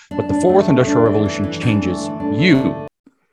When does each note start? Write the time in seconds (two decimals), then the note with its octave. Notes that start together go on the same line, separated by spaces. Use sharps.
0.11 D4
0.29 D4
0.49 A3
0.68 D4
0.87 D4
1.06 E3
1.25 E3
1.44 E3
1.63 D4
1.82 A3
2.01 D3
2.20 D4
2.39 A3
2.58 D3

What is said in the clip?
But the fourth industrial revolution changes you.